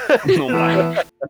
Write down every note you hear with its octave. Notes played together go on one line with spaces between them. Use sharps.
A2 E3 B3 E4